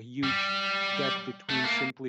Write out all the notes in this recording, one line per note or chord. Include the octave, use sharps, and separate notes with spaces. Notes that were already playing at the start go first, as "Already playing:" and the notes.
G3
A3
A#3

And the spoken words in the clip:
huge gap between simply